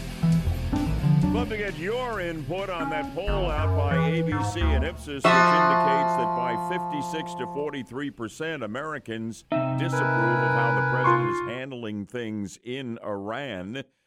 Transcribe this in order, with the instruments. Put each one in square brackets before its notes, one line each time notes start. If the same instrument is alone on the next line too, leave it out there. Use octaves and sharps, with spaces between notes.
[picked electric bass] E3
E1 F2
G1 A2 C4 D4
A#1 A2 D#3
D3 F3
E1 F#3 D4
[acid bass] C#4
G1
F#2
E3
G#2
D2
[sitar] F3 F#4 E5
[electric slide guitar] C3 C4 D#4 [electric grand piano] E5
[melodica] A#4 B4 G#5
[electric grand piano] F4 C6 C#6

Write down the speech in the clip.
Love to get your input on that poll out by ABC and Ipsos, which indicates that by 56 to 43 percent, Americans disapprove of how the president is handling things in Iran,